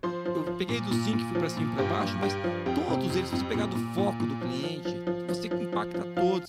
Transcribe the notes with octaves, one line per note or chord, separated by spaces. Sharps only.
F3 C5 C6
F3
F3
A#2
A#2
A#2
F3
A#2
G2 G4 G5
G2
G2 G4 G5
F3
F2 G4 G5
C3
F2
F2
A#2
A#2
A#2
A#2
F3
F3
F3
F3
F3
F3
F3
F3
F3 F4 F5